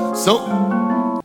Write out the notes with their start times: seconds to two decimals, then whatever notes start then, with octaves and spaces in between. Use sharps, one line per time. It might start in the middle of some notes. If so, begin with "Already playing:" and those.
Already playing: F3 A3 C#4 F4
0.12 G#4
0.31 C4
0.46 G#3
0.51 G3 A4
0.70 A#3 C#5
0.90 B3 E4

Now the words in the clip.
São,